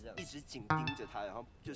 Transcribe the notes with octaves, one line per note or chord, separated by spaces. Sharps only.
E5
D#3
A5